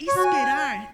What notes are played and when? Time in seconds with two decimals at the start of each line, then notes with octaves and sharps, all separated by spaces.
0.08 C#5
0.16 F#4
0.24 G#5